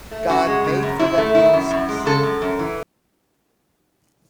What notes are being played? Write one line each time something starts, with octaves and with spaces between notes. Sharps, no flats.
A3
F#2 F#4
G#3
C#3
F#2
F#2 E4
A3
D#3 E4
F#2
F#2
G#3
C#3 A4
F#2
F#2
E3